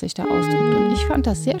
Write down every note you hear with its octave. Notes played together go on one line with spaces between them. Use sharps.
D4 G#4
D#3
A#3
G3
D2
D2
D#3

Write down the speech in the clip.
sich da ausdrückt. Und ich fand das sehr